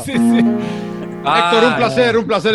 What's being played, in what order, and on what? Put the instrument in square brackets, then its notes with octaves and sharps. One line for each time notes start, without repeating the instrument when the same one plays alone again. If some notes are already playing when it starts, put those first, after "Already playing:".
[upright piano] A#2 [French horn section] A#3
[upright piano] A#2
G#3
F3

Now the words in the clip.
Sí, sí, sí. Héctor, un Ah, placer, un placer.